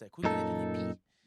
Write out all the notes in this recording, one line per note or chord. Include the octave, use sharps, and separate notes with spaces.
F#2 A#2 D#4 A4